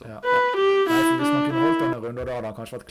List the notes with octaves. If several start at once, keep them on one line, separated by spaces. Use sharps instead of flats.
B4
G4
E4
D4
E4